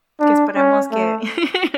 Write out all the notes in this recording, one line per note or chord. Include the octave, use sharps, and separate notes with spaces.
D4
C#4
A3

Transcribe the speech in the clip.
que esperemos que